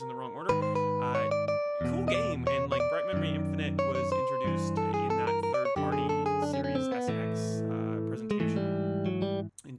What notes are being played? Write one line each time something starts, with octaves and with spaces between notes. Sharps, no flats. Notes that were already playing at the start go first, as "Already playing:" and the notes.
Already playing: A#4
G#2 D#3 B4
C5
B4
C#5
D5
D5
E2 B2
D#5
D5
C#5
C#5
D5
F#2 D#3
C#5
C#5
C5
G2 E3
A4
G#4
A4
A#4
A#4
D5
C#5
F#2 D3 G4
G#4
A4
G#4
D4
C#4
C#4
C4
B3
A2 E3 A3
G#3
G#2 E3 A3
G3
F#3
G3